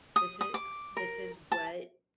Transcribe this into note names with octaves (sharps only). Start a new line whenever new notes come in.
D#6
D#6
D6
A#4
A5